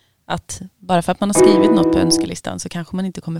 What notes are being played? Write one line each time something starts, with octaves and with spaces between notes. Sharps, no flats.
E3 D#4 F#4